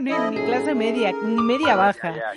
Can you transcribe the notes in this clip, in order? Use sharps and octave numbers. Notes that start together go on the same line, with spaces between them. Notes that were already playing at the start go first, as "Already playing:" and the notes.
F3 C#4 D#4 E4 A4 D#5
A2 F#3 G#4
A3
A#4
D6
E2 A2 A#4 B4 C#5 B5 F6 F#6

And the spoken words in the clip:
ni, clase media, ni media baja,